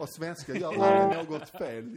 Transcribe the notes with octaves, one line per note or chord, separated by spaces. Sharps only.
A2 G3 G4